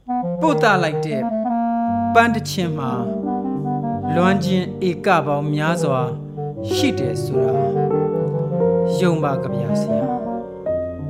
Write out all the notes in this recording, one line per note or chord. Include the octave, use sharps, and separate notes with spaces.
B3
F3
F3
E3
D#3
D3
D#3
A3
A#3
A3
B3
A#3
A#3
A#3
A3
B3
C4
B3
A#3
B3
A#3
F3
F3
E3
D#3
D3
A2
G#2
A2
A#2
C3
C#3
D3
D#3
E3
E3
F3
F3
G3
G#3
A3
C4
B3
A3
A#3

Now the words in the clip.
ပို့တာလိုက်တဲ့ပန်းတချင်းမှာလွမ်းချင်းဧကပေါင်းများစွာရှိတယ်ဆိုတာယုံပါကြဗျာဆရာ